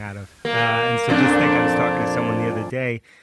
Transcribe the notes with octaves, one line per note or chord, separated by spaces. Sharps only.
A#3
F2 A#2 D4